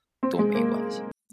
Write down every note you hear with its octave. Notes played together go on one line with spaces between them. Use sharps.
C4
G#3
A#3